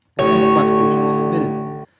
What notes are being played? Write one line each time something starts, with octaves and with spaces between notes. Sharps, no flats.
A1 D3 C#5